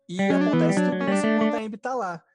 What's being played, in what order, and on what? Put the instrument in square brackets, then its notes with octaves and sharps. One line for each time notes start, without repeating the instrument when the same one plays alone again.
[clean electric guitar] G3
[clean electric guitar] F#3 [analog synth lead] C#4
[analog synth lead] D4
[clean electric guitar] E3 [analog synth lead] B3
[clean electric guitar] G3
[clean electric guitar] F#3 [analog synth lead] D4
[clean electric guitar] F#3
[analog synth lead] C#4
[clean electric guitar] G3 [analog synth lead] D4
[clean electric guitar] A3
A3